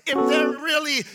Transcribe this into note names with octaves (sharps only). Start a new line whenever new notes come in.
B3 C#4 F#4 A4